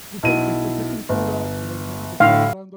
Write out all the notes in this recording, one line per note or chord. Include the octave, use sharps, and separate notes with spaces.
B1 E4 D#7
G1
A2 D3 F5